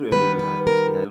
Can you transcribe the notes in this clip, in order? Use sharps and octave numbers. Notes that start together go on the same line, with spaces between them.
D#3 G3 B3 B4
B4
A#4